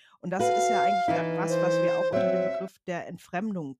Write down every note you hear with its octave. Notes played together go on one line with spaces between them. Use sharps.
F#4 A4 B4 F5
E3 D#4 E4
C5
F#3 C4 E5